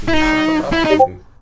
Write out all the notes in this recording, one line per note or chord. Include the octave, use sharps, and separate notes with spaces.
E4
D#4
E4
D#4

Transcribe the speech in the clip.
Tem gente Ah, chata não, pra aí- tudo.